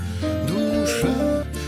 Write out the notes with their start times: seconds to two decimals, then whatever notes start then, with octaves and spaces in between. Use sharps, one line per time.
0.22 D#4
0.55 D4
0.70 D4
0.87 A#3
1.03 C4
1.19 D4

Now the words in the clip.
душа